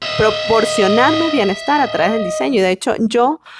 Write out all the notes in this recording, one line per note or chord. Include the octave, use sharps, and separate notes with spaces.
D#5 E5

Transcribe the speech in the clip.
proporcionarme bienestar a través del diseño. Y de hecho, yo